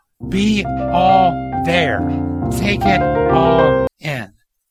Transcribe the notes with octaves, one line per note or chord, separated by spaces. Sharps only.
C2 A#2
C2 C3 F5
D5
F5
D5
C2 C3 F5
F2 C3 G5
F5
F2 D3
C2 A#2
G5
D2 D3 F5
C5
A#4
F4
C2 C3 G4
A#4
C5